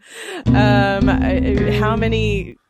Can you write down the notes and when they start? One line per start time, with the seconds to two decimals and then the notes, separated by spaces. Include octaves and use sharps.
0.46 C#2 B2 A#3 C4
1.01 F1 D2 B3 C4
1.55 B1 D#3 G#3
1.97 A1